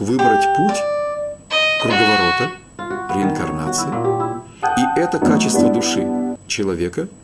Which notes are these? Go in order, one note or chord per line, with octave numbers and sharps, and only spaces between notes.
G4
D5
D#5
F#4
F4
F#4
B3
D#3
C#5
F#4
E4
A#2
G4
E4
F#5 G5 A5 D#6 F#6 G6
E3 F#3 A3 B3 D#4
G3 B3 D4 E4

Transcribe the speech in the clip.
выбрать путь круговорота, реинкарнации. И это качество души человека,